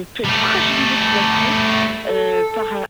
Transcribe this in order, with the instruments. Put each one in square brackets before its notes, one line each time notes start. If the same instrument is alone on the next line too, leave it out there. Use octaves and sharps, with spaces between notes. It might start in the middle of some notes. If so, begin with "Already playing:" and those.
[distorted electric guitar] G3 A3
[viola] A4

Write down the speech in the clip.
peut être fragilisé tout d'un coup euh, par